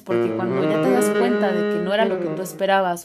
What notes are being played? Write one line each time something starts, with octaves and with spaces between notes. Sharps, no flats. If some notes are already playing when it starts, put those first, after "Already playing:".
A#2
A2
A#2
C3
D#3
D#3
G3
G#3
G#3
G3
G#3
G3
F#3
F3
D#3